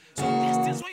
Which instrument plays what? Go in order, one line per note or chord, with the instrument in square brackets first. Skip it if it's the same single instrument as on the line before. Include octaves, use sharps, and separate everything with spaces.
[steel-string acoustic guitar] C#3 F#4 [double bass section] E3 A#3